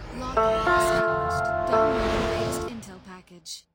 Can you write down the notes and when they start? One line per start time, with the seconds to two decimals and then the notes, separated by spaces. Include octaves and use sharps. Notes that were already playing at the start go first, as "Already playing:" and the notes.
0.37 A3
0.66 F4
1.73 A3